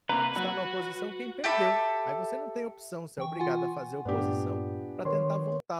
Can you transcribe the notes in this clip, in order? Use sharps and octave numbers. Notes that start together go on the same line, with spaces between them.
C3 A#3 B4 A#5
F#3 F#4
G4 A4 E5 B5
E3 G5 C#6
F4 F#5 G#5
G2 A#2 A3 B3 D4 G4
D#3 B4 C#5 C6